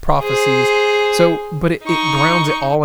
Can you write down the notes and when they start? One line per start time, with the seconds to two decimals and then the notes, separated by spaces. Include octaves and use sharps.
0.22 G#4 C5
1.84 D#4 C#6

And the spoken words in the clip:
prophecies. So, but it, it grounds it all